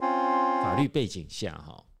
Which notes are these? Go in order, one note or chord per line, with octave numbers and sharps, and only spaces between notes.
C4 C#4 F4